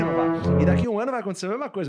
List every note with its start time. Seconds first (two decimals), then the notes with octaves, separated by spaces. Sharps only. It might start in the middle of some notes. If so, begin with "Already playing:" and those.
Already playing: E3
0.42 F2 C#3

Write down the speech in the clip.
renovar. E daqui a um ano vai acontecer a mesma coisa.